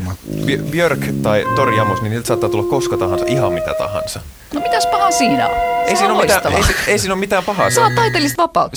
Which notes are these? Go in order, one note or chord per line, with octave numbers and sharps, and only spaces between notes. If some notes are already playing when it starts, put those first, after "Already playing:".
G#1
C#2
C2 F#2 A#2 C5
F4
D#5
B4 F5
B2 G#6 A#6 B6
G#6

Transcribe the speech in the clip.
Bj- Björk tai Tori Amos, niin niiltä saattaa tulla koska tahansa, ihan mitä tahansa. No mitäs paha siinä on? Ei siinä, on ole mitään, ei, ei siinä ole mitään pahaa. Se on taiteellista vapautta.